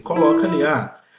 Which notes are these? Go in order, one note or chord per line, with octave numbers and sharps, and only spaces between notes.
E4